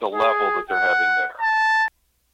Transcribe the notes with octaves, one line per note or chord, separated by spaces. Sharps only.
G#4
F#5
A5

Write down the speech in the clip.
the level that they're having there.